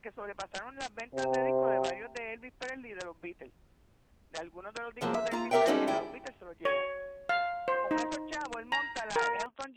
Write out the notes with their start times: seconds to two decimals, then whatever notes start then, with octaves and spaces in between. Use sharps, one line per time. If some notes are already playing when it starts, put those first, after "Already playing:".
1.15 C3
5.01 F#2 F3 F#3 G#3 A#3
5.14 E5
5.31 A#3 F4 A#5
5.51 G4 A#4 B4 E5 F#5 G5
5.67 G3 G#3 C#4 D#4 F#4 A4
5.87 D2 G#2 G3 E4 G5
6.65 C#5
7.29 F5
7.68 C5
7.91 D#4
8.72 A#5
9.16 A#4